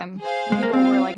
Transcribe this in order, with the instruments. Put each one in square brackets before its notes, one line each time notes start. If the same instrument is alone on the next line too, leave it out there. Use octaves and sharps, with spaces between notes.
[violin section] G#4 C5 F5
[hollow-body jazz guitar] G#3
A#3
[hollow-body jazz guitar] C4 [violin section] F4 C5 F5